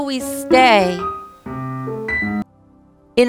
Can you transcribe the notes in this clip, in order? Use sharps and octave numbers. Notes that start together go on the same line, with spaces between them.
C#4
E4
G4
D#6
C3
A3
B6
G#2